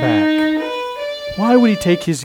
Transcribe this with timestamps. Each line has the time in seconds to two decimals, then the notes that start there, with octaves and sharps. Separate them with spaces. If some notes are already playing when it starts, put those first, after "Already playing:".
Already playing: D#4
0.59 B4
0.98 D5